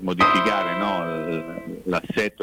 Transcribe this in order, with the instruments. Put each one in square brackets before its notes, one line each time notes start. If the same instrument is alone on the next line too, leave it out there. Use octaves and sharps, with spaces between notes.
[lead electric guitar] E4 C5 [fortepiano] D#6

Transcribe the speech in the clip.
modificare no, l'assetto